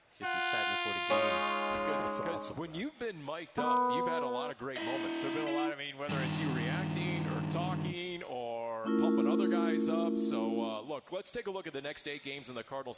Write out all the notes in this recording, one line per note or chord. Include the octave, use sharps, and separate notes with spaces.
F4 F#5
G#3 C#4 D#4
B3
E4 D#5
E4
G2 D#3
A3 C#4 E4 F4 A#4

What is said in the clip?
just excitement for the game. Because awesome, when man. you've been mic'd up, you've had a lot of great moments. There have been a lot, I mean, whether it's you reacting or talking or pumping other guys up. So, uh, look, let's take a look at the next eight games in the Cardinals